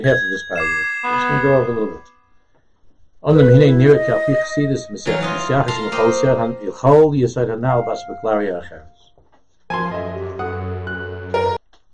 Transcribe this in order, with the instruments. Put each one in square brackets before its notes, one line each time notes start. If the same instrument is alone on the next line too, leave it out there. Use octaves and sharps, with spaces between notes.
[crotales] G#6
D6 C7 E7
[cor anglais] B3
[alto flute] B4
E4
D#5
[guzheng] E3 F#3 F5
F4 D#5 F5
A#4 F5 A5 A#5 C6
A#3 C5 D#5 G5
[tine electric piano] F5
[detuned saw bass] F3 [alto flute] A#4 [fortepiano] G#5 A5 C6
[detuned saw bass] F#2 [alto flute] A4 [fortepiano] D#5 E5
[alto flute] G4
[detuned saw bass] F#2 [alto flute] A4 [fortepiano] F#5 D#6
[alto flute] A4 [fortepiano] F#6
[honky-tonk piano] A#4